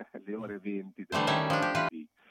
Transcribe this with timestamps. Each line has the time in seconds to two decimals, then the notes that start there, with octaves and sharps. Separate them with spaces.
1.12 D3 E3 G3 A3 C5
1.27 D#3 G3 C#4 E5
1.50 F3 D4
1.62 G4
1.75 E3 F4 B4